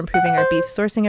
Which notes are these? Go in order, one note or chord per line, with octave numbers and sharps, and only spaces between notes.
F#5
F#5
C5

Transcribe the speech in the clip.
improving our beef sourcing